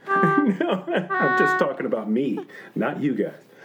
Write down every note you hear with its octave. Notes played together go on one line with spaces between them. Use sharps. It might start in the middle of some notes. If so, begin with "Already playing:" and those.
G4
G4
F#4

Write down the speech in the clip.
no, I'm just talking about me, not you guys.